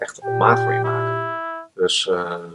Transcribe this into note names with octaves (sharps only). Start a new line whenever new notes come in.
A#2 G4 G5
E4